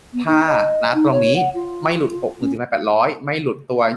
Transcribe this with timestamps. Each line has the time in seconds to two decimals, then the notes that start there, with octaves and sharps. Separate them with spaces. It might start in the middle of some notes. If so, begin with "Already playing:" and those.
0.13 B3
0.27 D#4
0.47 D#5
0.94 D#4
1.11 C#5
1.36 F#5
1.54 F4
2.41 C#4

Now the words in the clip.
ถ้านะตรงนี้ ไม่หลุด 6 4 8 0 0 ไม่หลุดตัว